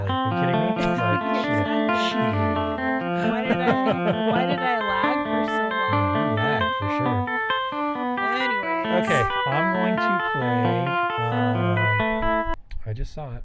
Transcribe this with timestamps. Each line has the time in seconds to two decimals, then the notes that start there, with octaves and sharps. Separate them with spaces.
0.09 C4
0.32 F3
0.54 A3
0.76 F3
0.98 F4
1.21 A3
1.44 D4
1.66 A3
1.89 F4
2.11 A3
2.33 D4
2.56 A3
2.78 C4
3.01 F3
3.24 A3
3.45 F3
3.68 C4
3.91 F3
4.13 A3
4.36 F3
4.58 A4
4.81 C5
5.04 D4
5.25 A3
5.48 A4
5.71 C5
5.93 D4
6.15 A3
6.37 A4
6.61 C5
6.82 D4
7.06 B3
7.27 A4
7.50 C5
7.72 D4
7.95 B3
8.17 G4
8.40 B4
8.63 E4
8.85 A3
9.07 G4
9.30 B4
9.52 E4
9.75 A3
9.98 F4
10.20 A4
10.42 B3
10.65 F3
10.86 F4
11.10 A4
11.32 B3
11.55 F3
11.77 B4
12.00 A3
12.22 E4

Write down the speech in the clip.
alley. Are you kidding me? Like Exactly. shit. Shit. Why did I? why did I lag for so long? Yeah, you lagged that? for sure. Anyways. Okay, I'm going to play. Um, I just saw it.